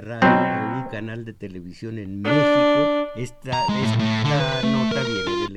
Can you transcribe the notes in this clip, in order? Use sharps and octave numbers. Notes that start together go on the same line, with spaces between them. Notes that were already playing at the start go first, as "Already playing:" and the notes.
B2 F#3 C4
D4
A#5
G#3
A2
A2
D3
B4
A3
A#4
F4